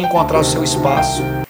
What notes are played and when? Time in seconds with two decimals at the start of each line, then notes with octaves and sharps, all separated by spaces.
0.04 G5
0.15 D2 A5
0.35 C3 D#3
0.56 D2
0.76 C3 D#3
0.86 F5
0.96 C2 G5
1.16 C3 D#3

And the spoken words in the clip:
encontrar o seu espaço